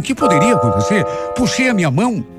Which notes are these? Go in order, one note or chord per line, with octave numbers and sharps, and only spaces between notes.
B4 D5 F5 A5 D#6 E6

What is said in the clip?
que poderia acontecer, puxei a minha mão.